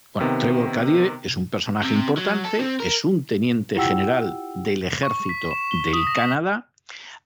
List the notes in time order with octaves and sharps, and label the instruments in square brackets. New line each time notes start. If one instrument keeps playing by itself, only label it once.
[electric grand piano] C3 D#3 B3
[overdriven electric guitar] C3
F#3
A4
C4
A#4
[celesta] E4 F4 G4 F#5 G5 E6
[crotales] C#6
B6
E7
G7
D#6
A#6
B6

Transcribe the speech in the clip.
Bueno, Trevor Cadieux es un personaje importante, es un teniente general del ejército del Canadá.